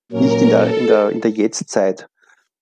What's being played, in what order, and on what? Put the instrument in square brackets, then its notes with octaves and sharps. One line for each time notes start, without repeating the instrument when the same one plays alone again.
[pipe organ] A#2 F#3 A#3 C#4 [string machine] A#4
[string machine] A4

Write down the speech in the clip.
nicht in der, in der, in der Jetztzeit